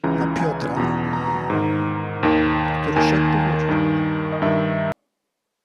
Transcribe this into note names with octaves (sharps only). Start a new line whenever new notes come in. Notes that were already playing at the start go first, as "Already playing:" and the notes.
C#2 C#3 E3 A#5
G#5
E2 B2 A#5
A#5
G#2 D#3
D#2 D#3
D#2 D#3 G#5
G2 D#3
D#5
G2 D#3 E5